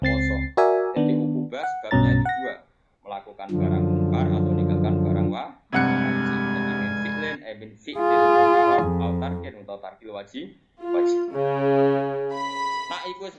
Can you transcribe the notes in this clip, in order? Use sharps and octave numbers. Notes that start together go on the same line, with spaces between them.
C#2 C4 A6 C7
F#4 A#4 D5 E5 G#5
D#3 B3 D4
F#5
B1 G2 B2 C#4 A#5 A6
F#5 A#6
F#2 D3 F3
F1 G2 C3 G#3 F#5 G#5 F#6 C#7
F4 G#4
F2
F4
C#3
B5